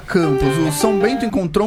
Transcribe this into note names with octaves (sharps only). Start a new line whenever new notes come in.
G4
C3
D4
G4
A#3